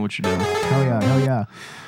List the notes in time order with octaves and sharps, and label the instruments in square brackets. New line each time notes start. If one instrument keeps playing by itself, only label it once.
[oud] F#2 [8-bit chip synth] A4
[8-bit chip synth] A4
G#4
A4
[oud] F2 [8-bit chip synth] G#4
[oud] G2 [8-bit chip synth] C4